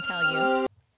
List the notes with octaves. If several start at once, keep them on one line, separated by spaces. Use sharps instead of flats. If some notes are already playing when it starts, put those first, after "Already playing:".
Already playing: F6
C4 G4